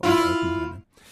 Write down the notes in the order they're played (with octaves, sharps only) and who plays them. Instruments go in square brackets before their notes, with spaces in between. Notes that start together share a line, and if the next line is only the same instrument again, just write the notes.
[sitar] E4 F4